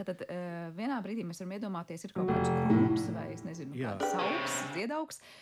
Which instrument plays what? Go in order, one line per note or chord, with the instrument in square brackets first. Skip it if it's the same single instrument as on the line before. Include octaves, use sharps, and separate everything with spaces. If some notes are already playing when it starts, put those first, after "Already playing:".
[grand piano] F#3
F1
A2
[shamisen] D4 G4 [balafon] G#4 B4
[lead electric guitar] C3 C#4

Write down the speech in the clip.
Tad, uh, vienā brīdī mēs varam iedomāties, ir kaut kāds krūms vai, es nezinu, Jā. kāds augs, ziedaugs,